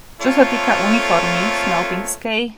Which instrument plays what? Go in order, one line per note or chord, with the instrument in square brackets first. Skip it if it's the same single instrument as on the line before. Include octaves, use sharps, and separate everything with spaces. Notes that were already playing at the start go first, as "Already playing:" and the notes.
[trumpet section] A3 A#3 C4 F4 A4 C#5